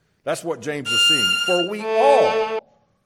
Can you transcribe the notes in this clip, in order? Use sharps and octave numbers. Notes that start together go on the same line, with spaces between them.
F6
A3